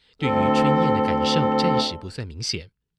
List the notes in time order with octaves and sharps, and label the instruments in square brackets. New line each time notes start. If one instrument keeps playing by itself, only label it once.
[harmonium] D2 C4 A4